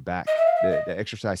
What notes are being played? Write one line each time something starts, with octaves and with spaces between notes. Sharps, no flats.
D#5
E5
F5
E5
D#5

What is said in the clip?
back. The, the exercise